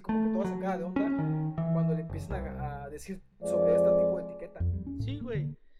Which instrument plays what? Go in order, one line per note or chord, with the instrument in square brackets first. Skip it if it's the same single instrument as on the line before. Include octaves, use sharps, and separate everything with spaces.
[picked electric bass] A3
F#3
C#4
D#3
E3
F#1
C2
[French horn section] F2 F3 G#3 D5
[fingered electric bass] F2
G3
C#4
A2
A#3
D3